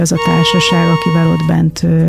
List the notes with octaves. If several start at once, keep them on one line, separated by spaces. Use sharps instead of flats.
A#4 A#5 C#6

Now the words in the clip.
az a társaság, akivel ott bent